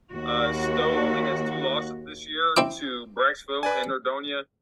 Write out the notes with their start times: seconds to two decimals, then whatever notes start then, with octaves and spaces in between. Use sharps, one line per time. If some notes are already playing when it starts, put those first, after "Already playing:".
0.12 D#2 F#4
2.57 C4 E4 D6
3.63 B4 D5 G#5